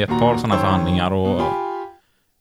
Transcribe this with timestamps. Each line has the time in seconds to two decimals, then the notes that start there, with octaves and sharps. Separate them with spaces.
0.08 D#2 A#2 F#4 A#5
0.51 F#2 D#3 C5 C#5 G5 E6
1.25 B2
1.39 F4 G4 G5 G#5 B5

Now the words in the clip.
ett par sådana förhandlingar och